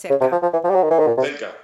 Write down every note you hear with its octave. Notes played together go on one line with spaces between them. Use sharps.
C#3
C3
F3
F3
E3
F3
G3
F#3
D#3
E3
D#3
A#2
C3